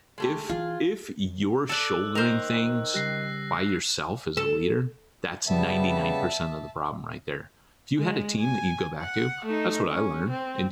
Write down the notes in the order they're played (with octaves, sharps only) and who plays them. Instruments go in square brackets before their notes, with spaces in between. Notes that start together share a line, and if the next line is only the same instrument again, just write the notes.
[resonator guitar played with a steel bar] G#3 A3 G4
[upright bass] E3 [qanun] F4 [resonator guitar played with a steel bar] G#4
[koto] A4 D5 [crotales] E6 F#6
[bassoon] D#3 [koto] A#4 C5
[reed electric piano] C#3 G3 G4 [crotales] F#6 A#6 C7
[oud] A4
[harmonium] C#3 G3 B3 [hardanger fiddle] E5 A5
[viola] G#3
G#5
F#5
A3 D#4
C#4
C4